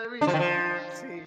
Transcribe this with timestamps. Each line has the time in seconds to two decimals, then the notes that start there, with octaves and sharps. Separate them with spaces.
0.21 D4
0.27 F3
0.33 D#3
0.39 F3